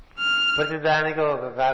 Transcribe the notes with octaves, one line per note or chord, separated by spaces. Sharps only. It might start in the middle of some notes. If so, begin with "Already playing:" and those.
F6